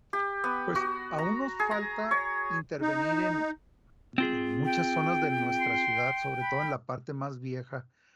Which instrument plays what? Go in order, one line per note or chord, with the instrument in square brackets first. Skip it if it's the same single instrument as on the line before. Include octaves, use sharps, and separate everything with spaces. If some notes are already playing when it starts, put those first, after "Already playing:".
[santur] G4
B3
F#4
A#5
G#4
A#5
C#5
[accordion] D#4
[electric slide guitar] C4 F4 G#4
[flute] G5
[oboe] C6
B5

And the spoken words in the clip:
Pues aún nos falta intervenir en, en, muchas zonas de nuestra ciudad, sobre todo en la parte más vieja,